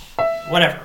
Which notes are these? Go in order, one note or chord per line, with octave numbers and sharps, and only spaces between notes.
E5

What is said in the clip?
whatever.